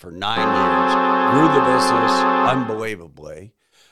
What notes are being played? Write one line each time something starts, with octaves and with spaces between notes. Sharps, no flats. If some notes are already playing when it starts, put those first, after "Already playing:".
F#3 C4 G#4 A4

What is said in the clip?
for nine years, grew the business unbelievably,